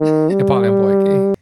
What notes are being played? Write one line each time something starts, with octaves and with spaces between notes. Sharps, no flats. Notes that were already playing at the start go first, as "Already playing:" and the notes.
Already playing: D#3
G3